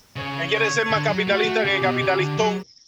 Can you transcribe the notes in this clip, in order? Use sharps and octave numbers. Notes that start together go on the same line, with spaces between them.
C#3 C#5
C#5
D3
F#3
A3 F#4
A3
C#3 G4
B2
C#3
D3
F#3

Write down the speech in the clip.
que quieren ser más capitalistas que capitalistón,